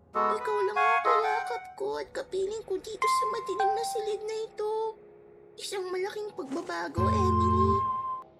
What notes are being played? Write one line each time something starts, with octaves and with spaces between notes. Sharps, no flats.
G#3 B3 F#4 A4
B4
F5 F#5 G#5 C#6
F4 G#4 A4 D#5
F#5 G5
F#5
C6
G5
F2 A2 A3 C6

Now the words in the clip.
Ikaw lang ang kayakap ko at kapiling ko dito sa madilim na silid na ito. Isang malaking pagbabago, Emily.